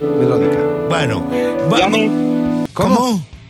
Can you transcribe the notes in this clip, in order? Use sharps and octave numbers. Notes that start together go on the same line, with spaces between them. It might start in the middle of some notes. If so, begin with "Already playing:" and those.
Already playing: E2 C#3 E3 B3 D4 A4
E2 C#3 E3 B3 D4
E3 B3 D4 B4
C#5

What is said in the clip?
melódica. Bueno, vamos. ¿Cómo?